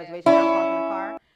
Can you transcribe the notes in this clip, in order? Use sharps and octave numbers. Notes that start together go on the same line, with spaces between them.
C#4 E4